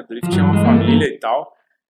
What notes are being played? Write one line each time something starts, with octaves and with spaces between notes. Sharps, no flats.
F3
G2 E3 F#3
G#3
A#3
A3
A#3